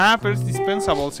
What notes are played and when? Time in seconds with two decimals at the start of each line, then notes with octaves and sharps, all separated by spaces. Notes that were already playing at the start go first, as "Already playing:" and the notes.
0.21 B1
0.55 G4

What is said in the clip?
Ah, pero es dispensables.